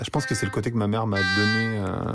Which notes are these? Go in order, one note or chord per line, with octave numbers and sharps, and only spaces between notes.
C4
G4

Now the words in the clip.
Je pense que c'est le côté que ma mère m'a donné. euh,